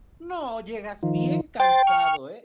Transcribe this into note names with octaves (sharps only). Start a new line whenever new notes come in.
D#3 F3
C5 G5 A6
C#6 F6